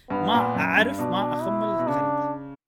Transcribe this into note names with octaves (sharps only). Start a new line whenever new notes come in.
G2 B3
A#2
F#2
G2
B2 D4
E4
B2
C#3 D4